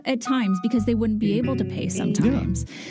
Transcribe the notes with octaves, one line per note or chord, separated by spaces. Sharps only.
F#5 D#6
G1
D#3 E3
G2 C3 F#3
F#3 G#3
D2 A#2 E3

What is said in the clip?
at times because they wouldn't be able to pay sometimes.